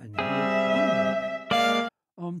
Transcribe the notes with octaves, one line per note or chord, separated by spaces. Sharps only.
G3 C4 G#4 E5
G#3 A#3 D5 F5